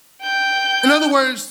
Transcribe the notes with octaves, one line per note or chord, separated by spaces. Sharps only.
G5 G6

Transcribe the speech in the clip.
In other words,